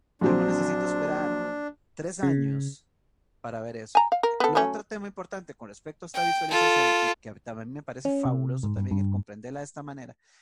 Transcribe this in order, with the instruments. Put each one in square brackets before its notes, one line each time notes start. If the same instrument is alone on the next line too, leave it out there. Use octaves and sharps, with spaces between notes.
[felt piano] A#1 F#3 C4 [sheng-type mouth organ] D4
[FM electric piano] C#3
[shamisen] G#5 A#5
F5
A#4
B3 A4
F#3 A3 C#4
[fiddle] G5
F4 A4
[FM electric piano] C#4
C3
G#2
G2
G2